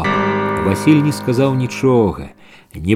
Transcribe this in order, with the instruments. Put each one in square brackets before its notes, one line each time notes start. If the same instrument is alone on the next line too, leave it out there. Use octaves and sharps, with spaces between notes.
[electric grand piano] G#1 G3 D6 B6